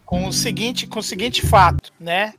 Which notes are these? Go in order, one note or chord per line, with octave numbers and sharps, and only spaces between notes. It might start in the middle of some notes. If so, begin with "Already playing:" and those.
C#3 F#3 B3 D4
E2 C#3 E3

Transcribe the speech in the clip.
com o seguinte, com o seguinte fato, né?